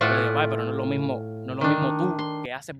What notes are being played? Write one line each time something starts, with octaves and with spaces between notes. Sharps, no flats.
A2 F4 D5 E5 F#5 G#5
D#3 D4
C6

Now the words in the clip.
Pero le dije, pero no es lo mismo, no es lo mismo tú que haces